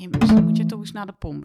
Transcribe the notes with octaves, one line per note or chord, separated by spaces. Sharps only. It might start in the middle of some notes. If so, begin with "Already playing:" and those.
D3
A#3
A3
E3